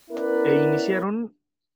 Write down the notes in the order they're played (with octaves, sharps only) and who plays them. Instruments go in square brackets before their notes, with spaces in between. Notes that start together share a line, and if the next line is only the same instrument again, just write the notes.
[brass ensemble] B3 C#4 E4 A#4 B4 D5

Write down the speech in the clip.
E iniciaron,